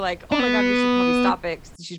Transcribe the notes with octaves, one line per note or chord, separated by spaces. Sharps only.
D4
B3